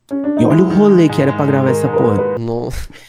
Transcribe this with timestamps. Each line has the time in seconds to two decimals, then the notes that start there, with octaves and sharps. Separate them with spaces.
0.11 C#4
0.24 D4
0.37 D#4
0.50 G#3 E4
0.70 D#3
0.89 G#3
1.09 G#2
1.29 G#3
1.48 G#2
1.67 D#3 A#4
1.87 G#2
1.93 A#4
1.96 B4
2.06 G#3
2.18 B4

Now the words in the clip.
E olha o rolê que era pra gravar essa porra. No...